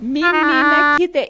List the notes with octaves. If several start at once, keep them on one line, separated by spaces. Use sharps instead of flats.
F4
D#4
D4
C4
D4